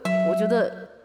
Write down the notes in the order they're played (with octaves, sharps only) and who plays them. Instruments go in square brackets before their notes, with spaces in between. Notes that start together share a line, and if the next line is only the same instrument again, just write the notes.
[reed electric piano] F#3 [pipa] E5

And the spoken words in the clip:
我觉得。